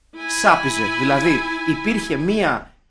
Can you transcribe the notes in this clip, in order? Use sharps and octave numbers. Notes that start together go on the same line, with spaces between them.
E4 G#5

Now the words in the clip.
σάπιζε. Δηλαδή υπήρχε μία